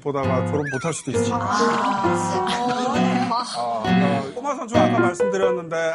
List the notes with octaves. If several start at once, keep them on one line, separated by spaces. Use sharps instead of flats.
G#2 F3 B3
G#2 F3 A#3 B3
A#3
G#2 F3 B3 F4
F#4
A#2 F#3 B3 F#4
A#2 F#3 B3 F#4
A#2 F#3 B3 D#4 F#4
F4
B4
B4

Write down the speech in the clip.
보다가 졸업 못할 수도 있습니다. 아, 어, 꼬마 선충 아까 말씀드렸는데